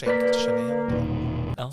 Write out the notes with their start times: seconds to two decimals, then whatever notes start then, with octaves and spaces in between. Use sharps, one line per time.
0.06 A#3 B4 D5 B6
0.88 E1 A#2 D#3